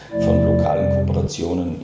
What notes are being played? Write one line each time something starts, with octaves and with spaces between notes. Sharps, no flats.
E2 C3 F3 A3 E4 D5
F2 C3 G3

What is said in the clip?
von lokalen Kooperationen.